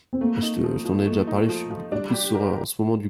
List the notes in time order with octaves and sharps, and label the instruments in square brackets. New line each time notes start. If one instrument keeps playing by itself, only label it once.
[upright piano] C4
[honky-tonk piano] A3 [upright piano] A#3
[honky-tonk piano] D#4
F3
F3
[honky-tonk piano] A3 [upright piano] A#3
[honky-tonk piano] D#4
F3
F3
[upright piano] G3 [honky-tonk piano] D4
[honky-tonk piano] G4
A#4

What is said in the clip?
je t'en ai déjà parlé, je suis beaucoup plus sur euh, en ce moment du